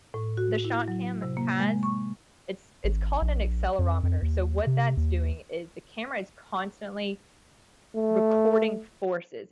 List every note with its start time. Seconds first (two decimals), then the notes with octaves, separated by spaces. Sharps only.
0.14 A2
0.37 F#4
0.65 E4
0.88 F#3
1.22 C3
1.37 A#3
1.60 G#3
1.83 C#6
2.84 G#1
3.22 A#1
3.79 F2
4.03 F2
4.22 D#2
4.67 C3
4.97 D#2
7.96 A3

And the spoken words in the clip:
the shot cam has it's it's called an accelerometer. So what that's doing is the camera is constantly recording forces.